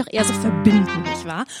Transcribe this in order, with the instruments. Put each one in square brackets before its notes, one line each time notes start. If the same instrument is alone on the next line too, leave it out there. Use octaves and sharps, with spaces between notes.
[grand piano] G2 G3 [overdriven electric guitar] G#4
[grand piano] G2 G3
[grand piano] F2 F3 [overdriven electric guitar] G#4
[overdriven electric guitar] G4
D#4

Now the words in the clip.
doch eher so verbindend, nicht wahr?